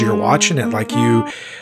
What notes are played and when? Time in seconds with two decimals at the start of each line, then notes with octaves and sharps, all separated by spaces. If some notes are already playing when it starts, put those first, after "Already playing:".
Already playing: G#3
0.62 A#3
0.92 D4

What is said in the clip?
you're watching it like you